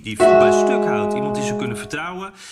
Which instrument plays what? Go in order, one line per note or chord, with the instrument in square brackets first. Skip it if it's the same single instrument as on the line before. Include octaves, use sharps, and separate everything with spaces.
[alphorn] G#3 [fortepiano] F#4 E5